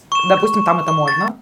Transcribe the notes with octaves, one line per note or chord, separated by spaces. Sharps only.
C#6 E7
C#6
A6